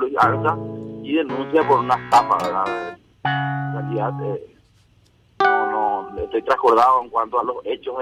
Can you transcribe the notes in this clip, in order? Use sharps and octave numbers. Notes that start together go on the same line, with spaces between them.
A2 C#3 E3
C#3
B1
C#3 E4 F5
F#3 D#4
F4
C#3 F#5
G4 F#5